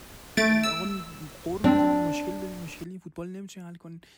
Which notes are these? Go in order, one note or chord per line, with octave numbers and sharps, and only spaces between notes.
A3 A6 D7
E6
C4 D4